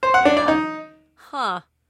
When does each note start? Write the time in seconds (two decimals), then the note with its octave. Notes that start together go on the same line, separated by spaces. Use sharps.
0.03 C5
0.14 F#5
0.25 D4
0.37 D5
0.48 D#4